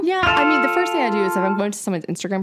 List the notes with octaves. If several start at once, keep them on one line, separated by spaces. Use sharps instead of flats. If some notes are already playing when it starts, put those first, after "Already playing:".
F4 A4